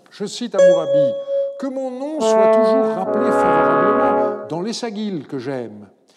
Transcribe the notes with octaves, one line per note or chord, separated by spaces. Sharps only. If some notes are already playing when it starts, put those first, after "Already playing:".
C#5
A3
B2 G#3 C#4